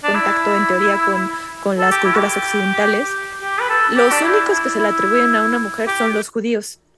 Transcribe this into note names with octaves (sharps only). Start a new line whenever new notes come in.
D4
E4
A4
G4
E4
G4
G4
B4
A4
G4
D4
E4
E4
E4
G4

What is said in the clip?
contacto en teoría con, con las culturas occidentales, los únicos que se le atribuyen a una mujer son los judíos.